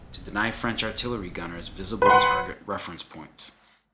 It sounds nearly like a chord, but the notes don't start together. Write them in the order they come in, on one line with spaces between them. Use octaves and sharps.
B4 C6 F#5